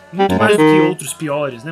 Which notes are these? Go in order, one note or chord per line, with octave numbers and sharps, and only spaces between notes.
G3
F#2
A2
G#3
D#3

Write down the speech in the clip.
Muito mais do que outros piores, né?